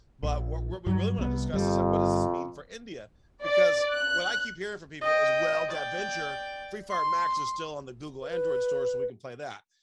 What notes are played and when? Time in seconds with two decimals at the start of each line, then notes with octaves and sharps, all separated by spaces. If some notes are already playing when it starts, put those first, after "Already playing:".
0.23 A#1
0.86 G2 F#3
1.18 C2 B3
1.53 G1 F2 G3
3.43 D5
3.94 F#6
5.01 D#5 G5
5.70 D5 G5
6.90 C6
8.22 B4